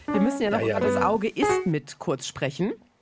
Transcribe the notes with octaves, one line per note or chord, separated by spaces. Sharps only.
D4
C#4
B3
G#4
F#4